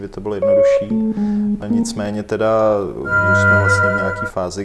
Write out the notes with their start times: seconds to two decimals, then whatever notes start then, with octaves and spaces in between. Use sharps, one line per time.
0.42 C#5
0.90 A3
1.17 G#3
1.70 A#3
3.05 G2 B4 D#5 F6